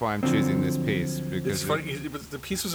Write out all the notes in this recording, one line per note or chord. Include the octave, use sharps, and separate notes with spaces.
D3 F3 F#3 C4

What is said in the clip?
why I'm choosing this piece because It's funny, it- the piece was